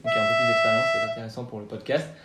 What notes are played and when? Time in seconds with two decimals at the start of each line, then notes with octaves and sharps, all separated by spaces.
0.06 E5